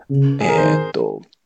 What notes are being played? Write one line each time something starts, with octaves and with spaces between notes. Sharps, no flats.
C#3
G#4
A#4
D#3 C5